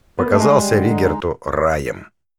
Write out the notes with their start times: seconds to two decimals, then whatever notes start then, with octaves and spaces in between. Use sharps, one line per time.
0.19 B3
0.26 A#3
0.33 A3
0.40 G3 G#3
0.63 D3
0.83 D#4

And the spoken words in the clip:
показался Ригерту раем.